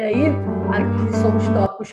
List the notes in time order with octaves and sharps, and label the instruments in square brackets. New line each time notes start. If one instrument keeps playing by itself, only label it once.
[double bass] G2 [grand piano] G3
[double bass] F#2 [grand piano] A3
[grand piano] G3
[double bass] G2 [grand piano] A#3
[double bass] G2 [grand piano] A3
[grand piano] A3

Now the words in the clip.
aí, aqui são os tópicos